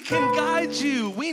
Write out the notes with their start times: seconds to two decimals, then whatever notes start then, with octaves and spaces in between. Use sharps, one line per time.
0.10 D2 D4 B4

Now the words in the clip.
can guide you. We